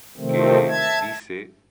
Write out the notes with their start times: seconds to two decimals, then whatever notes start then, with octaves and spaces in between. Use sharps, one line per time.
0.17 C3 D#3 F3 A3 C4
0.69 E5 A5 G#6